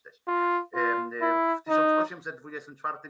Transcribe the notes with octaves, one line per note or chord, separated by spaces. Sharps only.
F4
F4
E4
D#4